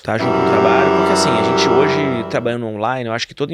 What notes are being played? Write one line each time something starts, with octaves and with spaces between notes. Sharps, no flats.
F#2 E3 G3 G4 E5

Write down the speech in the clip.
Tá junto no trabalho, porque assim, a gente hoje trabalhando online, eu acho que toda